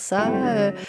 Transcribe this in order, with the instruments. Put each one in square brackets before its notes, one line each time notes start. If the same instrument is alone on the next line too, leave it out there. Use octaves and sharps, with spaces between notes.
[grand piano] F#3 C4 E4 G4 [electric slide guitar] A3
[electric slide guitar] G3
[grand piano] D3 [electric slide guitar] F#3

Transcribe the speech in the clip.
ça,